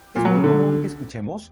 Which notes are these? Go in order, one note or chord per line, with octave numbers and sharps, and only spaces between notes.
A#2
F#3
C#3
D3